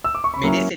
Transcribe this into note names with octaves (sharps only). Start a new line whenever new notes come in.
E6
D6
C#6
B5
F#3 A#3 C#4 E4 A#5